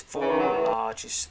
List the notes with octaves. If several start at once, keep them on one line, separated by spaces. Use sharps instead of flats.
D#3
C#3 E3
D#3
F#3
E3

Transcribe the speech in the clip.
four largest